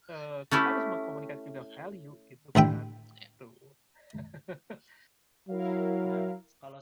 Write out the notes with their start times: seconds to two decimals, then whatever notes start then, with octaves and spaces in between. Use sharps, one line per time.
0.51 A3 C#4 E4 G4
2.55 A1 D3 E5 G5
5.49 F#3 E4 A#4 F5